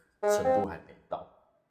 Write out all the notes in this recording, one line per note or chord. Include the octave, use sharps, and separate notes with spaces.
G#3
C4